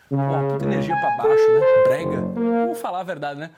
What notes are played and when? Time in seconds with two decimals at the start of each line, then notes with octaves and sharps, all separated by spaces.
0.11 C#3
0.59 C#2
0.91 G#5
1.24 A4
1.60 C5
1.99 F#1
2.36 A#3